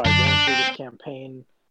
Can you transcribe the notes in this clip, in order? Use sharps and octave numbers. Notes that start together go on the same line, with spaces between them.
F#2 D3 F#3 D4
D4
C4